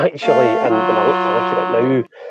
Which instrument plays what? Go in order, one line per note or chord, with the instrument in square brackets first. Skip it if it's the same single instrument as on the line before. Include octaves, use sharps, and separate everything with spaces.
[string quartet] A3 F5
[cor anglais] F#3 [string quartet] F4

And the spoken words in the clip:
actually, and when I look back at it now,